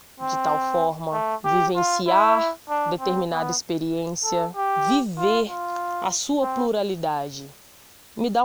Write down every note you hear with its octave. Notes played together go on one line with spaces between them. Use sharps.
C4
A3
G4
F4
E4
D4
C4
B3
A4
G4
F4
F4
C4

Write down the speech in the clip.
de tal forma, vivenciar determinada experiência, viver a sua pluralidade. Me dá